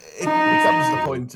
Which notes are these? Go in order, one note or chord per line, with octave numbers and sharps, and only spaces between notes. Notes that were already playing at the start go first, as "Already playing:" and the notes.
D#4